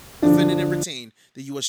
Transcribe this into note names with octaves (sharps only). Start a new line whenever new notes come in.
D3 F3 D4